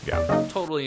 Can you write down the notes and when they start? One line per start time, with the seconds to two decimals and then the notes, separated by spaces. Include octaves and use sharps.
0.13 E2 D5
0.29 C#3 F#3 A#3 D#4 D#5